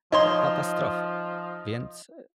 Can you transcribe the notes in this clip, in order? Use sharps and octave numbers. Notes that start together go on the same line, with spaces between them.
B2 F3 D#4 C#5 C6